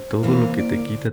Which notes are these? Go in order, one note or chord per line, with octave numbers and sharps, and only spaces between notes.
C3 E3 A#3 F5
D5